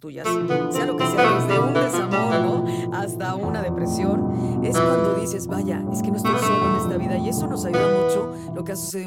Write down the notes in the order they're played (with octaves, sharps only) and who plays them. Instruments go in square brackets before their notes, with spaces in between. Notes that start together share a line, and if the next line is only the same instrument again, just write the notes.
[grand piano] F3 [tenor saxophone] A3
[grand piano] E3
[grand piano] D3 [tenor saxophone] B3
[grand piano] D3 [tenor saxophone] C4
[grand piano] E3 [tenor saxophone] C4
[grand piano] B2 [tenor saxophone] B3
[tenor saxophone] A3
[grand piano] C3
[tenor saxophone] G3
[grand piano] D3
[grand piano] D3 [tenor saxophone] E3
[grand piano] B2 [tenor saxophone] F3
[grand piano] A2 [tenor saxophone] G3
[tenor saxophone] E3 [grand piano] F3
[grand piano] E3
C3
E2
F2
A2
F2
G2
B2
B2
B2
[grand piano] F2 [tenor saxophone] E3
[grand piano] G2
A2
[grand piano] B2 [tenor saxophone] A3
[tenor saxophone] B3
[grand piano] G2 [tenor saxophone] A3
[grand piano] E2
F2
A2
D3
[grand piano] E3 [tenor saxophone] B3
[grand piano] E3